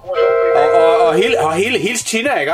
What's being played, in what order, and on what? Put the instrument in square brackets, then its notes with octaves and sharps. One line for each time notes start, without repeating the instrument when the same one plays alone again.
[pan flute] A#4 [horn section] C5 E5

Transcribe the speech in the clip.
Og, og, og, hele, og hele, hils Tina, ikke?